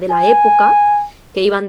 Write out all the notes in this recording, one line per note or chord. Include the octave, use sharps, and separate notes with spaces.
G#5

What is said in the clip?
de la época, que iban